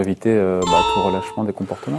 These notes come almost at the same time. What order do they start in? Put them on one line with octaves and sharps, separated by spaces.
C6 A4 A5 A#5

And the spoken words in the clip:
éviter euh, bah, tout relâchement des comportements.